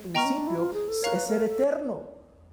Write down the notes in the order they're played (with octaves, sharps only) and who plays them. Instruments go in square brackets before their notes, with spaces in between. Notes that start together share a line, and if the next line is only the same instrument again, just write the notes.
[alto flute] B3 [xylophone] D#5 G5 A#5 C#6 F6
[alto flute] C#4
D4
E4
F4
G#4
A4
[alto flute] A#4 [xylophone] C#5 F5 A#5 C#6 F#6
[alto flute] B4
A#4
A4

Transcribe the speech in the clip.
principio es ser eterno.